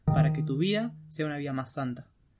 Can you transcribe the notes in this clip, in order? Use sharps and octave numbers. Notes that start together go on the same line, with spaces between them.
D#3